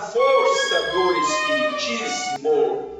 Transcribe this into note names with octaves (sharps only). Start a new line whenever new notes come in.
C#6
G#6
C6
D#5
D5
F#5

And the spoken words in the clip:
força do Espiritismo